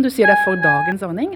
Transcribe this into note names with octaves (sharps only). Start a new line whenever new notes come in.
G#5
G#5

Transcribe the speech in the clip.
Du sier det er for dagens ordning.